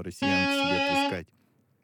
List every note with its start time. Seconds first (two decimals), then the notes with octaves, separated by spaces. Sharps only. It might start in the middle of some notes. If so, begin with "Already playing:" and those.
0.23 C#4